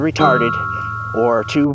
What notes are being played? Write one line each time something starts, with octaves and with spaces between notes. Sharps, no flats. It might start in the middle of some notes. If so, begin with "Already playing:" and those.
D#3 G3 C#6 E6 F6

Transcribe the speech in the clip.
retarded or too